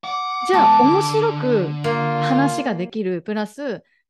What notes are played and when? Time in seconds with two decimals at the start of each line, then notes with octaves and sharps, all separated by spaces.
0.04 F#5 D6
0.54 G#3 B3 A5 D#6
0.83 D3
1.84 A#3 F4